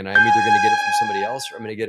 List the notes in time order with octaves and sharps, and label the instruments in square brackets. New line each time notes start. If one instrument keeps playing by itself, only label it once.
[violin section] G#5 [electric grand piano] G6